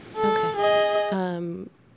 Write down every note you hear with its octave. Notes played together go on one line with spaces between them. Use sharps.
A4
G#4 D#5